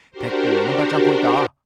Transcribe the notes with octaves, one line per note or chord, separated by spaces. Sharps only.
D4 F#4 G4 A#4 C5